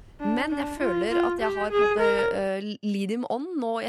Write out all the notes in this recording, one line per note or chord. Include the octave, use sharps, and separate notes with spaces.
D4
D4
F4
F4
G4
G#4
A#4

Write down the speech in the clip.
Men jeg føler at jeg har på en måte uh, lead him on nå i